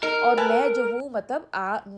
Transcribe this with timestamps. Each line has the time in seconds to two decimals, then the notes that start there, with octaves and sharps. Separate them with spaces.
0.03 D#4 A#4
0.37 A4 B4 G#5